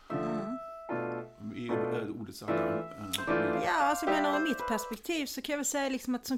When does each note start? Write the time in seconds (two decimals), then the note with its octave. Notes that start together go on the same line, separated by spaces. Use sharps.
0.10 D3 F3 A3 E5
0.89 B2 A3 D4 F4 A4
1.69 B2 A3 D4 F4 A4
2.48 E3 A3 D4 F4 E5
3.18 C5
3.27 E3 A3 D4 F4 D5
3.53 F5
3.80 F5
4.07 G3 D4 G4 E5
4.33 C5
4.59 B4